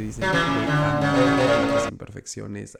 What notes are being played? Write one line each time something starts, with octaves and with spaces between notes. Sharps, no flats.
F#3
C#3 E3
D3
C#3
B2
C#3
B2
A2
A2